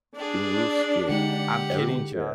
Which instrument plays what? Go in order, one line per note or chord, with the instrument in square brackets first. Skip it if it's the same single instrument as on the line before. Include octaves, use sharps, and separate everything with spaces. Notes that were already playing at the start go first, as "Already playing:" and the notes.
[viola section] D4 [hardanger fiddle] G#4 D5
[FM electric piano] D3 G#3 D#4 [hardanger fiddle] G4 F#5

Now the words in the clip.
doing a little skit? I'm kidding, everyone's there.